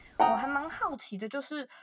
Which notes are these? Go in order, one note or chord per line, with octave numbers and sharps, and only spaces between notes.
F#5 G5 A#5 D#6